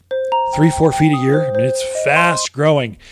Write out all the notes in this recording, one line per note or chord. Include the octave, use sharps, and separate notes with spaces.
C5
A#5
G5
G5
G5
D#6
C5
C5
C5
D#5
C6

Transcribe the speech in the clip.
three, four feet a year. I mean, it's fast growing.